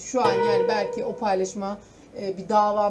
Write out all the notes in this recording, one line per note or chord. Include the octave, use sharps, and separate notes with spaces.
A#4 B4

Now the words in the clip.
Şu an yani belki o paylaşma e, bir dava